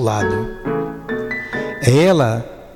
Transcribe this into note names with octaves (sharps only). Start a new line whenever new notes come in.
A2 F#3 A3 G#6
C#3 E3 A3
B2 A3 A6
B6
D3 G#3 B3 A6